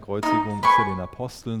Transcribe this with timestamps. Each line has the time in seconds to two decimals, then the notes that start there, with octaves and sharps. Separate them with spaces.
0.23 D#4
0.63 B4 G#5 C#6